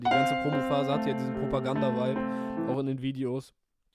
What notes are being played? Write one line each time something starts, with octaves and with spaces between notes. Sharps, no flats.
F#5
C4 F5
C4
A3
C3
A3
C4
E3